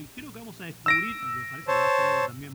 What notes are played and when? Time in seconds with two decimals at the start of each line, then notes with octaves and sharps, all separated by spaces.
0.86 E6 A#6 D7
1.68 C5 C#5 A5